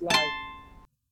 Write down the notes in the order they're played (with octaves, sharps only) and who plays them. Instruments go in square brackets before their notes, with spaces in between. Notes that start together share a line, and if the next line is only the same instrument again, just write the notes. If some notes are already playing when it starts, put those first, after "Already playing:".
[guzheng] A5 C6